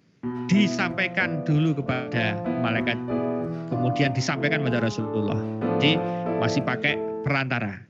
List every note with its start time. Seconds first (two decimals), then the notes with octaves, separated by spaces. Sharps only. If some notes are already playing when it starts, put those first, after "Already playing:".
0.23 B2
0.54 B3 E4
0.87 F3
1.17 B3 E4 B4 D5
1.50 F3
1.82 A3 D4
2.13 F3
2.45 B3 E4
2.77 B2
3.08 B3 E4 G#4 D5
3.40 E3
3.71 B3 D4 F4
4.04 C3
4.34 F3 A3 E4
4.66 G#3
4.99 D4 A4
5.29 A2
5.61 F3 B3 D4 A4
5.94 F3
6.25 B3 E4 A4 D5
6.57 A3
6.88 E4 A4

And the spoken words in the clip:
disampaikan dulu kepada malaikat kemudian disampaikan kepada Rasulullah. Jadi masih pakai perantara.